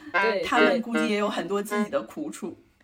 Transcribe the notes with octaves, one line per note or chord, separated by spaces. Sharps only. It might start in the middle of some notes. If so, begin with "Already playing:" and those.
F3
G3
D#3
D#3
G#3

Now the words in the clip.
对，他们估计也有很多自己的苦楚。